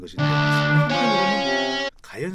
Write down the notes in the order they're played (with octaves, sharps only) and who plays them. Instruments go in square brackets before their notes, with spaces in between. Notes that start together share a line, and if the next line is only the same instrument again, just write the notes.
[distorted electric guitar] D2 [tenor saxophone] D4
[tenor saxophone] F3 [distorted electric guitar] C#5 G#5
[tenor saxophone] C3